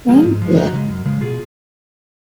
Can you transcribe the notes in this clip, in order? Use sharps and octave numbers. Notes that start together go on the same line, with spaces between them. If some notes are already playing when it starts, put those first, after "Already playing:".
F3 G#3
G#2
F3 G#3
F#2 D#4 F#4
C#3 G#3
F#2
C#3 G#3
B2 F4 G#4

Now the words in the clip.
Thank you.